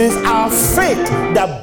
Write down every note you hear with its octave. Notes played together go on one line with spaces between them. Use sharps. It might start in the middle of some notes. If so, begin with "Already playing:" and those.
Already playing: G2
D3 G4
E2 A3
F3 A#3
A3
E2 A#3
C3
F4
A4
E2 G4
G4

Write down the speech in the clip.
is our faith that